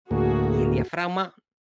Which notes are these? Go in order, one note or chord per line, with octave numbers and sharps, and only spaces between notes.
D2 A2 A#3 F#4 G#4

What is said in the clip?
y el diafragma